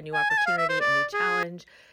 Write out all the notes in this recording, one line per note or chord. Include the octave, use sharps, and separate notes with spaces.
G#5
A5
G#5
F5
E5
C5
D5
G#4